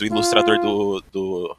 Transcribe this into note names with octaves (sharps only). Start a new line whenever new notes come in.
F4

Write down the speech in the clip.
o ilustrador do, do